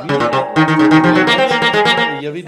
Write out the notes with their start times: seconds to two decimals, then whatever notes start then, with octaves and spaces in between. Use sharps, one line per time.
0.09 C#3
0.20 A#2
0.33 C3
0.56 D#3
0.68 D#3
0.79 C#3
0.91 D#3
1.04 F3
1.15 F#3
1.27 A#3
1.38 C4
1.51 A#3
1.62 A#3
1.73 G#3
1.85 A#3
1.97 A#3